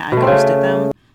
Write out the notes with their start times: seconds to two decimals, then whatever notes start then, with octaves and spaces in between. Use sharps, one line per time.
0.12 B2
0.17 A3
0.22 C4
0.27 C#3
0.32 A3